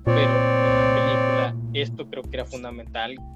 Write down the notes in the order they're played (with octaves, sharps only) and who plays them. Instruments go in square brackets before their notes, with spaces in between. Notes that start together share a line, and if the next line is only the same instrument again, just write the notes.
[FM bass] A#2 [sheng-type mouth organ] C4 C#5 D5